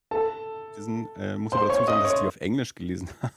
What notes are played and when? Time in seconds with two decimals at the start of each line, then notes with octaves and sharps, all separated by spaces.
0.11 A4 A5
1.52 C5 C6
1.69 C#5 C#6
1.87 D#5 D#6
2.05 C#5 C#6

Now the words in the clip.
gelesen, äh, muss aber dazu sagen, dass ich die auf Englisch gelesen habe.